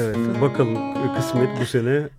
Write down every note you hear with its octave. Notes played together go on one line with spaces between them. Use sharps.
A#2
G#3
D#4
C#4
C#4
E4
G#3